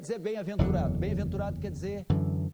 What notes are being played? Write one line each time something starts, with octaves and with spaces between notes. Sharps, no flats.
F#1 E2 D3 F#3
F#2 D3 E3